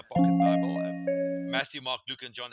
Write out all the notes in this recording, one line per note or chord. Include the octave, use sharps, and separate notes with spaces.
F3 C#4 F5
F5
D#5
D#5
C#5